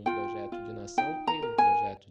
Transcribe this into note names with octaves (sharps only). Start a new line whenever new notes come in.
F4 G5
F4
D#4 G5
A#5
A#4
G#5